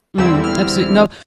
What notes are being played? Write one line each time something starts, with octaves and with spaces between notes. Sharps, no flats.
E2 D3 G3 C4 E4 E6
F6